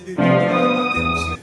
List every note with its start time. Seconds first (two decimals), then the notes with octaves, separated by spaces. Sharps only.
0.18 C3 F3 A3 D4
0.51 B3 C5 D#6
0.97 E2